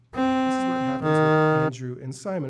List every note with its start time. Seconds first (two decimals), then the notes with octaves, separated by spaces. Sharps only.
0.15 C4
1.03 D#3